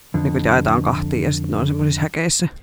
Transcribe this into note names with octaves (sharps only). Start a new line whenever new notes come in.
F2 D3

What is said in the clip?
niin kuin jaetaan kahtiin ja sitten ne on semmoisissa häkeissä?